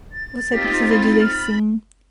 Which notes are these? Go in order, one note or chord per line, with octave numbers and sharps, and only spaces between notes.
A6
C4 D#4 F4 G4
E4
B5 F6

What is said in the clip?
você precisa dizer sim,